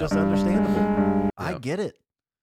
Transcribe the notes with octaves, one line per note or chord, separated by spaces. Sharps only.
G2
G2
G#3
G#3
G2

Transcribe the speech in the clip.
just understandable. I get it.